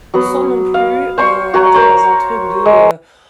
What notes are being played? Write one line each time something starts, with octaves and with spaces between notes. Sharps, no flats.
F#3 B3
F5
C5 C6 C#6
F#4 C#5 A#5
A#4 C5 C#5
G#3